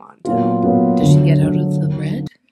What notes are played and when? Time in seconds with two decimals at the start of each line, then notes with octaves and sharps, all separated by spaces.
0.25 A#2 F#3 B3 F4
0.63 A#2 F#3 B3 F4
1.01 D2 D3 F#3
1.40 D2 D3 F#3
1.78 D#2 D3 F#3